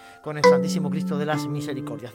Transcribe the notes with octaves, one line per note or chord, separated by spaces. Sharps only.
F#2 B4
D3